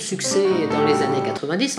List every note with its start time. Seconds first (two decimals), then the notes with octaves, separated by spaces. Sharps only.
0.24 C4
0.31 G3 D4
0.45 F#4
0.51 A2 D#4
0.70 A2 A4
0.78 G4
0.85 F#4
0.90 G3 G4
1.10 G3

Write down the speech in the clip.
succès dans les années 90,